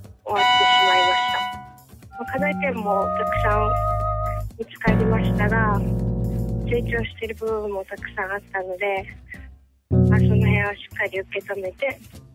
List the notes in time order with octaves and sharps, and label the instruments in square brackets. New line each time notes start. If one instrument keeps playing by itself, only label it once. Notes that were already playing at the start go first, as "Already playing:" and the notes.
[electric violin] F#5 B5
[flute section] G5 F6
[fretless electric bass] F#3
[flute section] D#5 F5 D#6
[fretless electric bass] G#1
[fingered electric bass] A1 A#2 F#3
[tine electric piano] F2 B2 F#3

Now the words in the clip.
終わってしまいました、まあ、課題点もたくさん見つかりましたが成長している部分もたくさんあったので、まあ、その辺はしっかり受け止めて